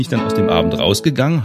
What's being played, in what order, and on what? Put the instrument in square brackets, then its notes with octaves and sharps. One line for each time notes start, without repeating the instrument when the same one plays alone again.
[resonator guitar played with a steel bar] E3 C#4 A4 [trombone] A3